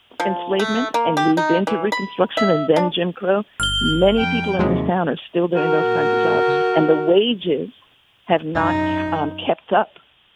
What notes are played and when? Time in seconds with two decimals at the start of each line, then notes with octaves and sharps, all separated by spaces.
0.20 F3
0.59 A3
0.94 A#3
1.17 G4
1.37 D#4
1.67 E3
1.92 B5
2.37 E5
2.76 D4
3.60 G1 F6 G7
4.17 F2 G5
4.59 D#2 C3 F3 F#3 G#3
5.55 F#4 A#4
8.54 F#2 D#4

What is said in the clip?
enslavement and moved into Reconstruction and then Jim Crow, many people in this town are still doing those kinds mm-hmm. of jobs, mm-hmm. and the wages have not um, kept up